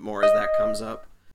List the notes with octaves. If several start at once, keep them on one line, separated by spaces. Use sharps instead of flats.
D#5